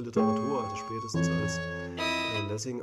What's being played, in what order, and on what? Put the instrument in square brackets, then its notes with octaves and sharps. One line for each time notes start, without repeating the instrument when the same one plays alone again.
[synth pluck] A3 [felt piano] G#4 C#5 G5 [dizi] C#6
[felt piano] F2 [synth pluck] E3 [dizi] C#5
[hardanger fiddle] E4 D#6 [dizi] D#5